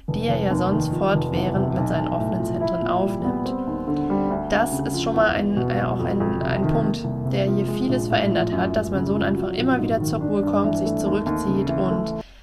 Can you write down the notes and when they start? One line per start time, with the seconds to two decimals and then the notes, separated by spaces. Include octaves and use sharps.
0.08 F1
0.29 F1
0.50 D#2
0.72 D#3
0.92 F3
1.14 F1
1.34 E2
1.56 C3
1.77 B1
1.98 B1
2.19 A2
2.40 F3
2.61 E4
2.82 A#2
3.03 G3
3.25 B3
3.45 C4
3.67 D#2
3.87 D3
4.10 G3
4.30 D2
4.52 D2
4.72 C#3
4.94 F3
5.14 E2
5.35 E2
5.57 B2
5.78 F#3
5.99 F2
6.20 F2
6.42 C3
6.63 D#3
6.83 A#3
7.04 C2
7.25 C3
7.48 F3
7.68 G#3
7.89 A#1
8.10 A2
8.32 F3
8.52 F#2
8.74 F#2
8.94 C#3
9.16 F3
9.36 F#3
9.58 A#1
9.78 G#2
10.00 D#3
10.21 D4
10.42 G2
10.64 E3
10.85 A3
11.06 D#2
11.26 D#2
11.47 C#3
11.68 E3
11.90 A3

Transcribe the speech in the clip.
die er ja sonst fortwährend mit seinen offenen Zentren aufnimmt. Das ist schon mal ein, äh, auch ein, ein Punkt, der hier vieles verändert hat, dass mein Sohn einfach immer wieder zur Ruhe kommt, sich zurückzieht und